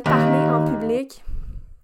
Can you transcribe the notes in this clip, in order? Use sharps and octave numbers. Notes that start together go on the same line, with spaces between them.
D#2